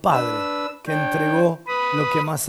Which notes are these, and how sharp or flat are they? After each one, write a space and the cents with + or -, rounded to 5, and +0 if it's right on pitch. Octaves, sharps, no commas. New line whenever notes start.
D4 -10 B4 +0 E6 -5
D4 +0 C#5 -35 G5 +0
B4 +0 B5 -5 D#6 +5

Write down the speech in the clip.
Padre que entregó lo que más